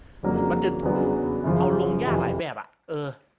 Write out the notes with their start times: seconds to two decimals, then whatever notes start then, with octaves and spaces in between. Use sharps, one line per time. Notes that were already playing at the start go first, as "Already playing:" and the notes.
0.23 F2 C#3 F#3 A#3 D4
0.83 E2 C#3 F#3 B3 D4
1.44 F#2 C#3 F3
2.06 F2 C3 E3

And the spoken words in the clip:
มันจะเอาลงยากหลายแบบอะเออ